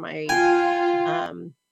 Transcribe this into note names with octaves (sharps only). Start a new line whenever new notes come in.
F4 G5 G#5